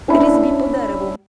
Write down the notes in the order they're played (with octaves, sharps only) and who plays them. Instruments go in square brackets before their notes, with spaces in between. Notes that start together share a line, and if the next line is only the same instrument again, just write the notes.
[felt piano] C#4 D4 E4 D5 E5 B5